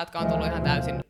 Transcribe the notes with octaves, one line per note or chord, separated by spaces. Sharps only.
D2 E3 F3 G#3 A3
B1 C#3 F3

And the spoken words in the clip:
jotka on tullut ihan täysin